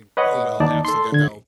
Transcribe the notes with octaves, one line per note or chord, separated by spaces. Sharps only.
B4 C#5 D#5 F#5
D#2 D#4 D5 A5
A4 C6
D3 G#6